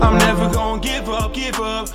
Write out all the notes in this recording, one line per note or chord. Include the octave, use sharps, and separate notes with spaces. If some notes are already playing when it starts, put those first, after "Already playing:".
F3
F3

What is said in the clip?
I'm never gonna give up, give up.